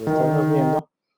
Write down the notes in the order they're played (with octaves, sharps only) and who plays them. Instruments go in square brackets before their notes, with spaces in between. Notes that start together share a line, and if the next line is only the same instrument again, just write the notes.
[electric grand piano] D#3